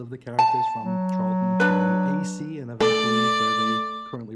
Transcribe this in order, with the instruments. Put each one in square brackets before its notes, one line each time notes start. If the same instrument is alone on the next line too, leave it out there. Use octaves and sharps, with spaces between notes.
[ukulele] A5
[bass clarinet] F#3
[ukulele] D4 B4
[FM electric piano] A3 [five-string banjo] A4 [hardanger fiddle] D5